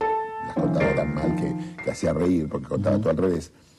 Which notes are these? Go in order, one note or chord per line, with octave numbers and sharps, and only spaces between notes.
A4
D3 E3 F#3 A#3 C4 C#4
C#2 G#4 A#4 A6 C7 D7
D#3 F3 F4
C7